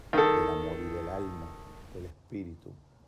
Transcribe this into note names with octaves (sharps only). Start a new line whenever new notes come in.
D#3 A4